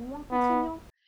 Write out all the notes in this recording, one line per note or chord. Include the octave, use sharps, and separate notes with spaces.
B3